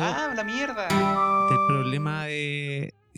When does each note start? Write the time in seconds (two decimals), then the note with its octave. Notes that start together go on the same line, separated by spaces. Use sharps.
0.12 A4
0.90 G3 E5
1.16 D6